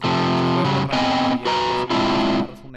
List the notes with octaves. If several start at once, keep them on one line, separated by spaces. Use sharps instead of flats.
C3 F3 A3
C#3 F#3 G3
B3 C4 D#5 G5 G#5
F#4 B4 A#5
G#3 B3 C4 D4 E4 F4